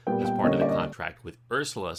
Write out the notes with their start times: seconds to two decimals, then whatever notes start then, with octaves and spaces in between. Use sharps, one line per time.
0.07 A#2 G3 B3 G5
0.25 G5
0.44 D3 G3 A#3 C#4 D#5
0.61 D5
0.70 D#5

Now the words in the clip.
as part of the contract with Ursula.